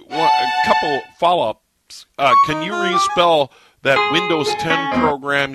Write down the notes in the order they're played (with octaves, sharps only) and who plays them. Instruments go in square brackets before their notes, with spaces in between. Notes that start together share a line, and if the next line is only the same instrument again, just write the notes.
[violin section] F#5 A5
[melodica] C#6
D#4
F4
G4
G#5
[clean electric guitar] G#4 [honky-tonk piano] C6
[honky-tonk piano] A4 G#5
[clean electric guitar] C#4
[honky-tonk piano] G1 E2 D#5 [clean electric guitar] C4